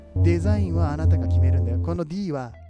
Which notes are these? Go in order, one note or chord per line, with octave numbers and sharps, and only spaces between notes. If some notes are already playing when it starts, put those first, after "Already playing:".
F#2
F2
F2
F2